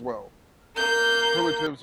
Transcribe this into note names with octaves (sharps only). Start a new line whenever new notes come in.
A#3 G6